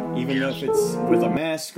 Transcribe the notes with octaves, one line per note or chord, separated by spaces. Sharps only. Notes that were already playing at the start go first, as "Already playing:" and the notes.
Already playing: E3 G#3 B3
A4
D3 F3 A#3 G#4
F4